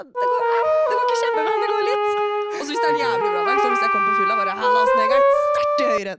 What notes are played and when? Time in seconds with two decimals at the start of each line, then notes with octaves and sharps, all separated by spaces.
0.16 B4
0.40 A#4
0.63 D#5
0.87 B4
1.10 A#4
1.34 A4
1.57 G#4
2.75 A#4
2.98 A#4
3.21 G#4
3.45 G4
3.57 G#4
3.69 G4
4.63 B4
4.86 C5
5.10 C#5
5.33 D5